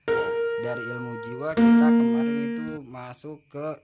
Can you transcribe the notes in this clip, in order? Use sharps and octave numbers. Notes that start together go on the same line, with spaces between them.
A#4
A#3